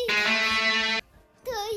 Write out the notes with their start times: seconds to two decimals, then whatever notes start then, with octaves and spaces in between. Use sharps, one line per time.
0.09 G#3
0.26 A3